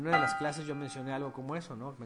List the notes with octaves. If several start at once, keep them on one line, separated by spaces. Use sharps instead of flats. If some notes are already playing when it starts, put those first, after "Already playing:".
G5 D#6 F6 B6